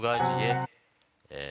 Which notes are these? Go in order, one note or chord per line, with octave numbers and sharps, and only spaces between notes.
G#5
C3 F#3 C4 F#5
F#5